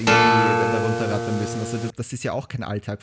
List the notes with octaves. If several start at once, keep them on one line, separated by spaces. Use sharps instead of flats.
A#2 A4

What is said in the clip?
irgendwie da- darunter rattern müssen. Also das, das ist ja auch kein Alltag.